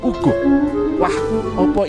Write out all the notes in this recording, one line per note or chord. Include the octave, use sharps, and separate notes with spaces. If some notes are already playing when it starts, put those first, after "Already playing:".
F4
C#5
C#4
D4
G#4
D#4
G4
A4
A3
F#4
D4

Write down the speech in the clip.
uga wah apa